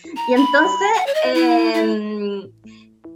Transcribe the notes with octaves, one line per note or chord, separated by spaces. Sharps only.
A#5
B5
F#5
C#5
D#5
E4
E4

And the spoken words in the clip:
Y entonces, eh,